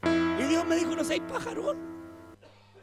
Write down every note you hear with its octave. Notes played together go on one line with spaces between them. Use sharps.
F2 E4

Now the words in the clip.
Y Dios me dijo, no seas pajarón.